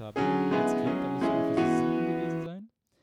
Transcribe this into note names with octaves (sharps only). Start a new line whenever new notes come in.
D3 F#3 C#4 G#4
G#3 B3 E4 G#4
F#3 C#4 G#4
E3 G#3 C#4 E4 G#4
E3 B3 F#4